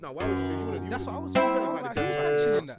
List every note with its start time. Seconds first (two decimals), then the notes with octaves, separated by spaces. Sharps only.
0.20 F#2
1.35 C4 E4
1.97 D3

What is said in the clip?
No, why would you do- you wouldn't- That's what I was you thinking. don't I was invite the like, devil who's back in your sanctioning house.